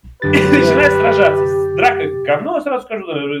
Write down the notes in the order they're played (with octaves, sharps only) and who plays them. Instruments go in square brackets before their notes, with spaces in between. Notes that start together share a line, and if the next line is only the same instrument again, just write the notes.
[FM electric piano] F#2 D3 A6 [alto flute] G4 [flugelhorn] B4